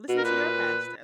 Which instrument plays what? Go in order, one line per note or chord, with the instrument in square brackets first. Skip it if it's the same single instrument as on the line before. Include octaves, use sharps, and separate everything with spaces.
[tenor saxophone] B2
[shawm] A#4
[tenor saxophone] A#2 [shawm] B4